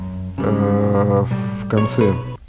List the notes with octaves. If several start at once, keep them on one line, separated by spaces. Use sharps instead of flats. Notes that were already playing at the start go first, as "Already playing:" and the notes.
Already playing: F#2
C#3 G3
B1
A2 G3
B1 C#5
B4